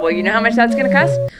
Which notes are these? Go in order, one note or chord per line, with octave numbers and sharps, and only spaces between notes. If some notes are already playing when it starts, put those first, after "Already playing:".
Already playing: D#5
G#3
A3
G#3
A#3
A3 C#5
G3
F#3
C#3
B2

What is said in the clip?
well, you know how much that's going to cost?